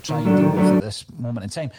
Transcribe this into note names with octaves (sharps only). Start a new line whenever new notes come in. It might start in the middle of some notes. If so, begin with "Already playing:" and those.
D#3
F#3 A3 D4
D#3
F#3 A3 D4